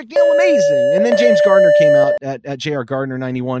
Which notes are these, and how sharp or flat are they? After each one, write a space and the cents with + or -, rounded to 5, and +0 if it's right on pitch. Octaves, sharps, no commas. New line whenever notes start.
D5 -45
D5 +10